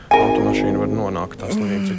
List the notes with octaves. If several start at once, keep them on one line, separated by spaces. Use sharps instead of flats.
G#1 A#4 G#5